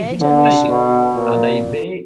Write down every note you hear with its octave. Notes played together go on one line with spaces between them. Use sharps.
D3
B2
A#2